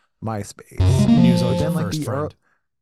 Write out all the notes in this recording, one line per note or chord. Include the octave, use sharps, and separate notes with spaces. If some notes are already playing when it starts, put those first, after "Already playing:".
F#2
C3
G#3
A#3
F3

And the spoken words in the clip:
MySpace. And he was always then, your like, first the friend.